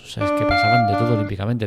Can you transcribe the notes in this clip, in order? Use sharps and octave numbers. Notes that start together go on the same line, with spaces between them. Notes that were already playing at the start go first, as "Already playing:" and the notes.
D4
F5
D4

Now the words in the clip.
O sea, es que pasaban de todo olímpicamente.